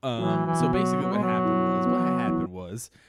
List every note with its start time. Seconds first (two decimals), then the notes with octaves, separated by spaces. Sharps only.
0.18 E3 F#3
0.46 E3
0.60 B2
0.73 F#3
1.02 F#3 B3
1.13 G#3
1.23 F#3
1.44 E4
1.85 B3
2.27 E3